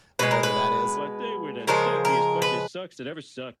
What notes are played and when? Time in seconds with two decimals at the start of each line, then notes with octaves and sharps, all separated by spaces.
0.19 B2 G#3 B4
0.31 A#4
0.43 B4
1.67 C#3 F3 G#3 A#4
2.05 A#4
2.42 B4